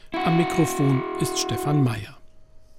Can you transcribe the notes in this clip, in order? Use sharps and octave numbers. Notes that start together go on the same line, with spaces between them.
E4 F#4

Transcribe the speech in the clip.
Am Mikrofon ist Stefan Mayer.